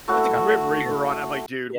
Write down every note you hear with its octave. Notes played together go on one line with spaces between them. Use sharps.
A3 E4 F#4 F#5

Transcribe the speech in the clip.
With the It's Grim Reaper on, I'm like, dude, Yeah.